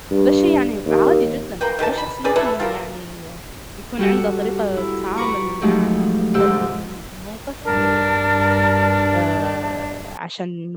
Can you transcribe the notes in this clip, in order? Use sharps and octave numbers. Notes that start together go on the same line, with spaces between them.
G2
D#2
A#3 B4 G5
D#3 G4 B4 A5
B5
C4 G#4 B4 D5
A3 E4 A4 B4
F4 G4 A4 A#4
G3 C#4 F#4 G4 A4 F#5
E4
B4 A#5 C#6 D6
F3 F#3 G#3 A3 D#4 G4
D2 G#2 C3 G4 E6
G2 D4 A#4 A5